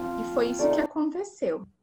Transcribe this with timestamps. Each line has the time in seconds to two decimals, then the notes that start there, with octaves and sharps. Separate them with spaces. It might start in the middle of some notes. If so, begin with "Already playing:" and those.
Already playing: F3 C4 F4
0.59 A3 D#4 D5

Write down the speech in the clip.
E foi isso que aconteceu.